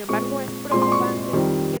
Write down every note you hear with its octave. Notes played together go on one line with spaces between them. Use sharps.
A#2 G#3 C4 C#6
A#2 G#3 C4 C6
C6
C#6
F2 D#3 G3 C4